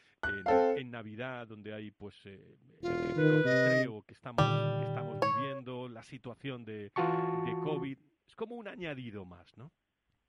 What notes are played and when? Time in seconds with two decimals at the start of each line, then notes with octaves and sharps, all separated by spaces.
0.23 F#6
0.46 C4 A4 F5
2.83 E1 F4
3.16 D#3 B4
3.45 C3 D#5
4.38 A#2 D3 D#3 G3
5.22 C#5
6.96 E3 F4 F#4 A5 C#6